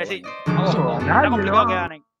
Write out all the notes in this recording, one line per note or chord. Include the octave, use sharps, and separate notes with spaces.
C5 D5 D#5
D2 D#3 F3 F#3 G#3 D6
E5
F#2 B3 A4 C#7
D#6 F#6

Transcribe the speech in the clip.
Es decir, Eso, a está nadie le va que a- ganen.